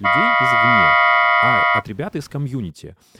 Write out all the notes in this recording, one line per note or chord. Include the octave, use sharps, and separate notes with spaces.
D#5 F5 B5 C#6